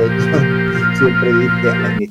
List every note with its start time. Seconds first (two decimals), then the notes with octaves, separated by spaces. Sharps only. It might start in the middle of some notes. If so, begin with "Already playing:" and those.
Already playing: A#2 F3
0.09 G4
0.74 A#2 F3 F4
1.73 G4
1.79 A4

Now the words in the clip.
de todo, siempre dice, I need